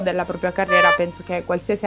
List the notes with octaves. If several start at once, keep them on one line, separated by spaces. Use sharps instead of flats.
D5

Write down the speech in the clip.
della propria carriera penso che qualsiasi